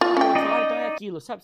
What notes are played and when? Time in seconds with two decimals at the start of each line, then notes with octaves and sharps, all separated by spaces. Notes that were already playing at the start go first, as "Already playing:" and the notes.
0.01 F4
0.17 C#4 G5
0.35 D#4 D5 D#5